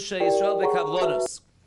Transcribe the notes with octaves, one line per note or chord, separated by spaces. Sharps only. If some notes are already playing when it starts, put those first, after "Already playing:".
E4 G4 A#4 D5 G5
G#4 C#5 F#5 A#5 C#6
F#4 B4 E5 A5